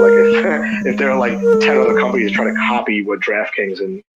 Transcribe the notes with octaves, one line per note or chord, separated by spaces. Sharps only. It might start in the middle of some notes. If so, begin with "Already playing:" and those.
Already playing: G#3 A#4
A3
G#3
G3
G#3
G3
G#3
G3
A#4
G#3 A4
G#3
G3
A3